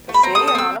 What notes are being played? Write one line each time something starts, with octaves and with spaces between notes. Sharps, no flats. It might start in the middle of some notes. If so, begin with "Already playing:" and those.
A3
B5
C4 A#5
D#6
A4
D#6
C4 E6